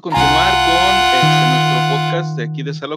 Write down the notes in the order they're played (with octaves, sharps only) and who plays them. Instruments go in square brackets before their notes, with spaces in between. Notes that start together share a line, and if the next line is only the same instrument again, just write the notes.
[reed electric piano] C2 G#5 A#5 [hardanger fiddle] F4 F#5
[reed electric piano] D#3